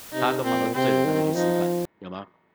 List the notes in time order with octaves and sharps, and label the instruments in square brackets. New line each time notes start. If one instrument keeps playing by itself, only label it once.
[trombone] C3 [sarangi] D#4
[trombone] A#2 [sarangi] C4
[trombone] C3 [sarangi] C4
[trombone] D#3
[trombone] F3 [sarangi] D#4